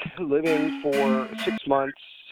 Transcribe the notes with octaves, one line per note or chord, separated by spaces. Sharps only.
C#4
A3
A3